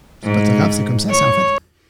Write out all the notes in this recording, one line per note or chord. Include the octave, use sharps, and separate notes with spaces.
G#2
C#5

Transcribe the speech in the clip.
c'est pas très grave, c'est comme ça, c'est un fait.